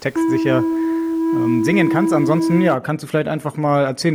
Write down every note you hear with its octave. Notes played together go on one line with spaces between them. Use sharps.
E4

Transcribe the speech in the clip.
textsicher ähm, singen kannst. Ansonsten, ja, kannst du vielleicht einfach mal erzählen.